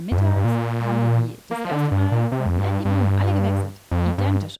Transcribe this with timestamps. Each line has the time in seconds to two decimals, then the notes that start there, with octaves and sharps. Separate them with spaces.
0.12 F2
0.18 G2
0.36 G2
0.45 A#2
1.51 A#3
1.65 F3
1.71 D3
1.92 G2
2.12 A#2
2.32 C3
2.46 F2
2.58 G2
2.85 G2
3.91 F2
4.18 G2